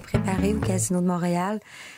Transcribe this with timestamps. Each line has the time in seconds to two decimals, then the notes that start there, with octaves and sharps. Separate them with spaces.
0.14 A2 E3 G#3
0.38 D#2 F#3 C#4
0.66 A2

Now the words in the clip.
préparer au Casino de Montréal,